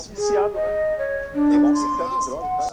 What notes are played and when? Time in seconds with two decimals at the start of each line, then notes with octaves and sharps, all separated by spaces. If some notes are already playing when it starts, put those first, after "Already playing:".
0.17 G#4
0.55 D#5
0.98 C#5
1.34 D4
1.74 C6
2.41 F#5